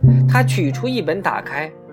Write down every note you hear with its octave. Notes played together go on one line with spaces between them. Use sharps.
C3 A#3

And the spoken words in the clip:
他取出一本，打开，